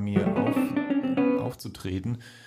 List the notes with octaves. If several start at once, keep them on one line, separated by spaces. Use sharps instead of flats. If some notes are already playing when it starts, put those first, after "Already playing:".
F#3 G#3
G3 A3
B3 C#4
C#4 D#4
C4 D4
D4
C#4
C4
B3 C#4